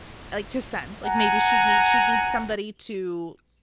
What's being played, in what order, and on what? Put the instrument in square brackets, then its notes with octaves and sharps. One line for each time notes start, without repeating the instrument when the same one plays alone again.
[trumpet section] F#5 G#5 A#5